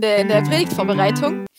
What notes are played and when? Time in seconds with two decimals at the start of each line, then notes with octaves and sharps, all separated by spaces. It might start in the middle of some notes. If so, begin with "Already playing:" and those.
0.17 G3
0.33 D3
0.48 F2
0.63 F2
0.78 G3
0.94 D3
1.09 B3
1.25 G3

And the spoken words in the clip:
der, in der Predigtvorbereitung,